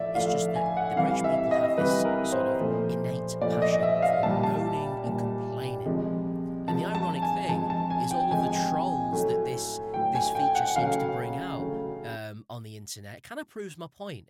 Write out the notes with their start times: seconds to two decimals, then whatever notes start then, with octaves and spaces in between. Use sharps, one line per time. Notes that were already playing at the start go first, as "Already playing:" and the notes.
Already playing: A2 F3 D5 E5
0.15 A2 F3 A3 F5
0.55 G#5
0.77 F#5
0.96 C3 E3 G3 F5
1.24 E5
1.51 D#5
1.78 C3 E3 G3 B4
2.05 A#4
2.32 C5
2.60 A#2 F3 A3
3.41 A#2 F3 A3 D5
3.62 D#5
3.83 E5
4.02 F5
4.23 A#2 G3 A5
4.43 A5
5.04 A#2 G3
5.86 C3 F3 G#3
6.68 C3 F3 G#3 A5
6.95 A5
7.22 G#5
7.49 C3 F3 G#3 A5
7.70 A5
7.90 G#5
8.11 G5
8.30 C3 F3 G#3 G#5
9.12 A2 F#3 A3
9.94 A2 F#3 A3 G5
10.15 G#5
10.35 G5
10.55 F#5
10.76 C#3 F#3 A3 F5
11.57 C#3 F#3 A3